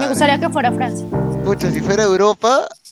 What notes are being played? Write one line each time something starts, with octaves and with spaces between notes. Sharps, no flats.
A2 F3 C4 D#4
A2 F3 A3 D4
C2 C3 D#3 G3 C4
D2 C3 D#3 A3 D#4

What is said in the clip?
me gustaría que fuera Francia. Pucha, si fuera Europa,